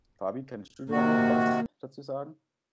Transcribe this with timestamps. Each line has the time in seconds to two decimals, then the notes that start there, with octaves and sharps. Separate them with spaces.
0.91 C3 D#3 A#3 F#4